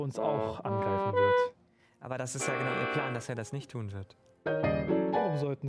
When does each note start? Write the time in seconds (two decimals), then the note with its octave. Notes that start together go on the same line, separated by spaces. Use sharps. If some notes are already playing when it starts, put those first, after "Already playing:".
0.15 A2
0.66 G3
1.13 B4
2.40 A#3 D4 E4 F#4 G4 C5
4.46 D#3 A#4 C#5 D#5 G6
4.63 D#1 C#3 D5 D#5 C7
4.87 E3 F#3 C#4 A4 D5
5.13 B4 D5 F#5 G#5 A5